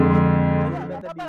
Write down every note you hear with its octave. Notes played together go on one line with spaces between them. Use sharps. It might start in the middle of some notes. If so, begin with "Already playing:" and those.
Already playing: F2 D3 G#3